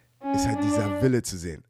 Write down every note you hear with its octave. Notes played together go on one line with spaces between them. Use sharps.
C#4
D4